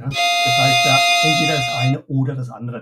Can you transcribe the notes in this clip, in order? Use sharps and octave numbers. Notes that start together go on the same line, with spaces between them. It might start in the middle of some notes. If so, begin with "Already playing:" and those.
F5 D#6